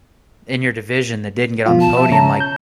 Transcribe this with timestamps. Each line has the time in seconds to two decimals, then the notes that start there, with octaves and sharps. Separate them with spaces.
1.66 B2 F3 F4
1.80 A5
1.97 E5
2.11 C#3 C#5 A#5
2.40 G6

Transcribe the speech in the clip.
in your division that didn't get on the podium. Like,